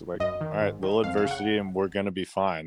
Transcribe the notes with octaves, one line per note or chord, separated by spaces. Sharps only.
F#2 D#5
D#3
G#2
D#3
F2 F5
F5
C#3
F#5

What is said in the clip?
Like, all right, little adversity and we're going to be fine.